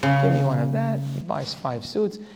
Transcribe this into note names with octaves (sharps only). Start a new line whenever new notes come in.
C#3